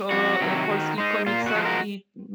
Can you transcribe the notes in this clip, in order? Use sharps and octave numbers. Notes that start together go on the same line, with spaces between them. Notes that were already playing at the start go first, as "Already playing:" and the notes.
F2 F#4
C3 D#3 F#3
D#3
G#3 D#4
A#2 F4
F#4
F3 G#3
F#4 A#4